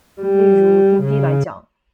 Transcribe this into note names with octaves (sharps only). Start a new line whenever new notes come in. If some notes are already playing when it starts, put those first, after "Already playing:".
G3
C#3